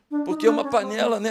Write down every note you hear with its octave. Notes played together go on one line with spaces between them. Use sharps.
D4
D#4
D#4
D4
C#4
C4
A3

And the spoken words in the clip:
porque é uma panela, né?